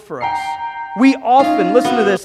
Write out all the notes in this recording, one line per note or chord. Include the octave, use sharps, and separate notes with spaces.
G5 A#5 C7
C#4 D#4 F4 F5
B3 F#4